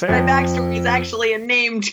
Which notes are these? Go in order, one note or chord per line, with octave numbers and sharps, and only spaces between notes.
F2